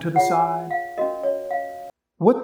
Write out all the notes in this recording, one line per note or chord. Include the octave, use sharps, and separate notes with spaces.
F4 G#4 C#5 F#5
F5
C#4 F#4 A#4 D#5
C#5
F5